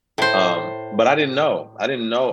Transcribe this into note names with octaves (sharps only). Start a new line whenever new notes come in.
A2 C5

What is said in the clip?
Um, but I didn't know. I didn't know.